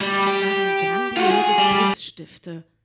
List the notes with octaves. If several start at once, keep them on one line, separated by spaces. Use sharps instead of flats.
G3
G4
F4 F#4
G#4
G3